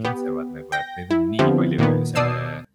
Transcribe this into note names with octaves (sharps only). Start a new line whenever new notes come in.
B3 G4
G5 G6 A#6
E4
D3 F3 B3 C4 E4 G4
A#2 D#3 A#3 B3
B2 D5 A5 D#6 E6 C7